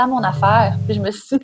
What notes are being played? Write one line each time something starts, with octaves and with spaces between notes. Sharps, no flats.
D3
B2
G#2
F3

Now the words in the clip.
à mon affaire. Puis je me suis.